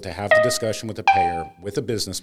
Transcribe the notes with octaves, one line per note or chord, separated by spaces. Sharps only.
D#5
G5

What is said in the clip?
to have the discussion with the payer with a business